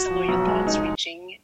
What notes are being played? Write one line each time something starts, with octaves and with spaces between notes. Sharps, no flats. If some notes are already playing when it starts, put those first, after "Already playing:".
Already playing: F#4
F3
B1
G#3
F1 D#4